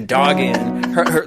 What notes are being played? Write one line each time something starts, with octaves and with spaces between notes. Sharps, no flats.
F#3 E4
D#4
E4
D#4
B3